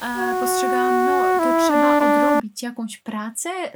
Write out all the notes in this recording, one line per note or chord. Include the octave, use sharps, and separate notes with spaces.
F#4
E4
D4
D4